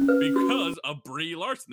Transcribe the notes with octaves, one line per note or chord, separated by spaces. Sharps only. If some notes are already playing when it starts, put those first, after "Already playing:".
Already playing: C#4
B4
F#4